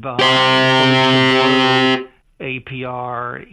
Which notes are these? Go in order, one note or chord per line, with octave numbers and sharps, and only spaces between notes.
G4 C5